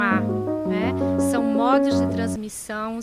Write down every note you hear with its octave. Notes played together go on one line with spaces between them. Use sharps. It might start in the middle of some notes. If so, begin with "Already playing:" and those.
Already playing: A#3
G#2
F#4
D#4
F#3
F#2
C#4
C#4
C#4
C#4
C#4
F#2
F#2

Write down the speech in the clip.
há. Né? São modos de transmissão,